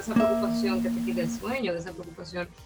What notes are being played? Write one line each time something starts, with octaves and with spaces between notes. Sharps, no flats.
A#3 E5